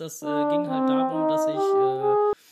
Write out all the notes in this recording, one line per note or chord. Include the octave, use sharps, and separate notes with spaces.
D4
C4
D#4
G4
G#4